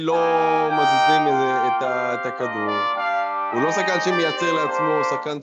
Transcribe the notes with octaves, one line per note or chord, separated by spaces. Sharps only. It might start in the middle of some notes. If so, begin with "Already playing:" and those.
A#3 D#4 G4 G#5
A#3 D#4 G4 G5
A#3 F4 G5
C4 G4 F5
A#3 D4 F4 D#5
D5
G3 D4 G4 F5
G#3 D#4 G4 D#5
C4 G4 D5
C5
A#3 D4 G4 C5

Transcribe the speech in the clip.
לא מזיזים את הכדור. הוא לא שחקן שמייצר לעצמו, הוא שחקן